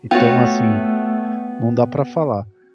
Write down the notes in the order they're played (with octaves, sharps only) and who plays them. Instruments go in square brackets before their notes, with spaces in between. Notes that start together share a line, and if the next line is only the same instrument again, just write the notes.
[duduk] A3 [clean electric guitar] B3 [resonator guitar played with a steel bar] F4 F#4 C#5 [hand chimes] G5